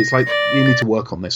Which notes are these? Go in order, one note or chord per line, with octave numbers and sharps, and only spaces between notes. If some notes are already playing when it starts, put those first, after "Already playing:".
Already playing: A#6
D5
A6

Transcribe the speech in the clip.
It's like you need to work on this.